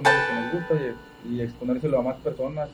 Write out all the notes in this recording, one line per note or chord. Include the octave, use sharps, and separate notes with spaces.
A4 B4 G5 A5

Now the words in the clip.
más lo que nos gusta y, y exponérselo a más personas